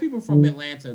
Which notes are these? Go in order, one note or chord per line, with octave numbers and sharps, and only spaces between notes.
D3